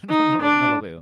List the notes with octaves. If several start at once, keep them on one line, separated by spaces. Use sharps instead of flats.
D#4
D4